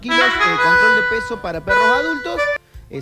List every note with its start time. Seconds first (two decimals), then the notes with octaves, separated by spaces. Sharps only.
0.10 E4
0.22 F#4
0.40 G#4
0.59 B4
1.70 B4
2.38 D5